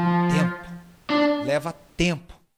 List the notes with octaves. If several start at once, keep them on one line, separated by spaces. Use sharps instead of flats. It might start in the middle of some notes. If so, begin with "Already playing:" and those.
Already playing: F3
D4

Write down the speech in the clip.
tempo. Leva tempo.